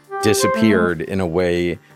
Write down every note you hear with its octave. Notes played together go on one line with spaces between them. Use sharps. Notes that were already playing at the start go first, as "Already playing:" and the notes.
G4
C5
A3
G#3